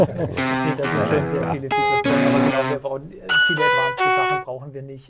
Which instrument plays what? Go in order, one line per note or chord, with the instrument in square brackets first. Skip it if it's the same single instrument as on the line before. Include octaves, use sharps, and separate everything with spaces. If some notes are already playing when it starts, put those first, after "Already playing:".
[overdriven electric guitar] C3
E2
G#4
B2 C#4
C3
[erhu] F#6
B4
F#4